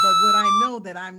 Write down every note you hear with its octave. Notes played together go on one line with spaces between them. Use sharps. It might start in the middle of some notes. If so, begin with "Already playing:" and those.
Already playing: E6
D6